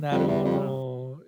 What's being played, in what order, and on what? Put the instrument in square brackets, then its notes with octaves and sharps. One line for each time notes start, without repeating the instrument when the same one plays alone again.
[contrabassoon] F2 [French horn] G3
[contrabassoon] E2
F2